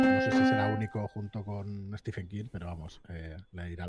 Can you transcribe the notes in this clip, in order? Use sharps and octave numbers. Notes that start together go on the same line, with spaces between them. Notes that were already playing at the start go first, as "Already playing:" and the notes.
Already playing: C4
C4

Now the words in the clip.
No sé si será único junto con Stephen King, pero vamos, eh, le irá a